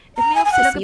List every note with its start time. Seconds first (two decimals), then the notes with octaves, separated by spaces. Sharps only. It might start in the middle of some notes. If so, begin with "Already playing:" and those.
0.17 A#5
0.35 G#5
0.45 G#5
0.52 F#5